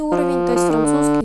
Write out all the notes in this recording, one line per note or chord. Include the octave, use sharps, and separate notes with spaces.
F3
F3
D#3
D3